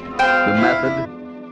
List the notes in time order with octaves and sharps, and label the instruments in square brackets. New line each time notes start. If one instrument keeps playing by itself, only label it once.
[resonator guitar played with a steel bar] C5 G5 [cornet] F5
[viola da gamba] E4